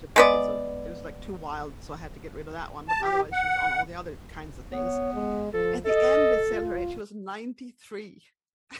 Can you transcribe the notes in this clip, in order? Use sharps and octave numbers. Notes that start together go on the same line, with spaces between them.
G#3 B3 D5
A5
G4
F#5
B3 C#5
G#3
F3 A4
A4 D#5
F4